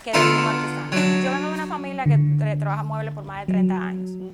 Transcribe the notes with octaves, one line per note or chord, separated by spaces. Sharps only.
D3 B3 D4 F4 A4 A#4
F#3 D4
D3
F#3